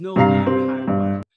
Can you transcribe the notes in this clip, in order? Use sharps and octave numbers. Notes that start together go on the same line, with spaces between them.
G2 C3 F5 A#5 C7
C4 G4
G2